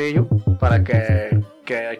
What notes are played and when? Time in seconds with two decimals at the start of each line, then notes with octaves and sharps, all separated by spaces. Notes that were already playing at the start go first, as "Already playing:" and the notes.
0.16 A#2
0.31 G#2
0.47 F#2
0.62 E2
0.71 G#2
0.78 F#2
0.93 G#2
1.09 F#2
1.32 G#2